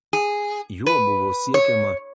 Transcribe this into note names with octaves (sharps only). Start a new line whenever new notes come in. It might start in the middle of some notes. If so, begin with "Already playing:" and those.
G#4
B4
C#5